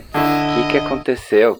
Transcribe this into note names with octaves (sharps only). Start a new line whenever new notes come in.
D3 E4 D#5